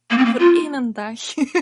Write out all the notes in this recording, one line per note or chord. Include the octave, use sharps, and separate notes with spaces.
A#3
C4
A#3
F4